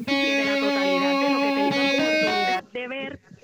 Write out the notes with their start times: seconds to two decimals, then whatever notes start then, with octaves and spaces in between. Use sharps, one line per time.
0.08 C#4
1.72 C#4
1.99 D#4
2.27 F#4